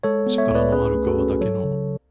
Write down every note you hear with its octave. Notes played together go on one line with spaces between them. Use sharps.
G#3 A4 C#5
B3
C#5 E5
C#2
B4 D5
C#4 G#4 B4
A3
F#4 A4
C#4
F#3 A4 C#5
C#3